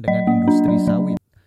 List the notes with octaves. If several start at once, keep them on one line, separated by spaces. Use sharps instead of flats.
F#3 D#5
A#3
D4
F#3
F#3